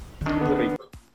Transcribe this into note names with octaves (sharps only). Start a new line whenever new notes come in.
D3
D#3 D4
B3
B3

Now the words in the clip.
Es rico.